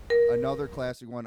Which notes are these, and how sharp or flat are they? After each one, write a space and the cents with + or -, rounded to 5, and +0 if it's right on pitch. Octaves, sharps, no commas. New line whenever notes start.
A#4 +25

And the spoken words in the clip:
Another classic one.